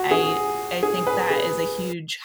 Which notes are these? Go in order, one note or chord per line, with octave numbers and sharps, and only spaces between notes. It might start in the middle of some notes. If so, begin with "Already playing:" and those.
Already playing: F#4
G#4
G#4
B4
G#4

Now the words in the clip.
I I think that is a huge